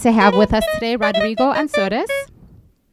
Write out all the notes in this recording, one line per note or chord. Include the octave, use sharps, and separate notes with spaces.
A#4
B4
E5
D#5
D5
E5
D#5
E5
D#5
D5
C#5